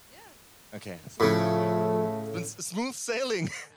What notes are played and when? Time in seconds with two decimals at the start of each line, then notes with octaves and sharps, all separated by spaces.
1.20 A2 C#3 F3 A3